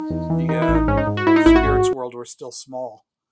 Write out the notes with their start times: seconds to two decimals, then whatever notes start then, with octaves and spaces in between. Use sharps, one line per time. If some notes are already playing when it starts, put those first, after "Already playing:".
Already playing: D#4
0.10 E2
0.30 E3
0.49 D#3 D#4
0.62 E4
0.68 A1
0.75 D#4
0.88 G#2 C#4
0.97 D#4
1.07 G#2
1.17 F#4
1.27 G#2 E4
1.36 D#4
1.46 A1 E4
1.56 F#4
1.66 G#2